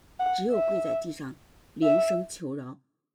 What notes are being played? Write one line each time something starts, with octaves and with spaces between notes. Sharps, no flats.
F#5
E5
E5